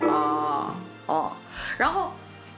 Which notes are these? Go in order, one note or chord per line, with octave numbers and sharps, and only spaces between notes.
D#4 F4 G4 G#4 A#4 D5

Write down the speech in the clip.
啊，哦，然后